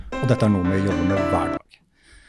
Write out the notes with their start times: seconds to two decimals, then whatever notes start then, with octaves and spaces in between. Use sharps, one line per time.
0.12 C4 C5
0.38 C4
0.65 D3
0.90 C4 D4 D5
1.10 D5
1.17 C3 E4 E5